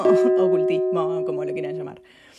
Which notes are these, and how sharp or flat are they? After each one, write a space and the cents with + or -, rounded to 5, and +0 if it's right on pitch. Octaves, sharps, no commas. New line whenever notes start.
F#4 +0 D#5 +20